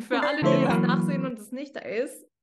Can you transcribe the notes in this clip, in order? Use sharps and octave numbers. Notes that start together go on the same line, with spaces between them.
D5 A6 C7
D3 F3 A3 E4 C5 C#5
E3 F#3 A#3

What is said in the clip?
Für alle, die genau. jetzt nachsehen und es nicht da ist.